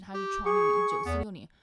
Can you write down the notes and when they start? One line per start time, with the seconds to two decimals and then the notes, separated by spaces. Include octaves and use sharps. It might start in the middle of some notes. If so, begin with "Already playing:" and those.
0.14 G4
0.46 G#4 C#6
1.06 E2 B3